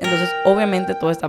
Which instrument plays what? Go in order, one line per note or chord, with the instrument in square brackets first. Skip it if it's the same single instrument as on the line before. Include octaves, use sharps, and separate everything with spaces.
[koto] A#4 [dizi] G5